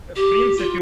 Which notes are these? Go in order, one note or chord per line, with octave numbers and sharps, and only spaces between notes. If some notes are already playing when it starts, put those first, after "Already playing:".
G4
F4